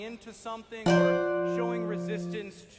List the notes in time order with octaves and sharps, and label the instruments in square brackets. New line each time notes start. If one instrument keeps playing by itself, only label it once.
[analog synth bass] F3 [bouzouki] C5 D5 F#5